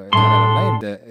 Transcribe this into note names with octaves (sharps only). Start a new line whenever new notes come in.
A2 D4 A4 C6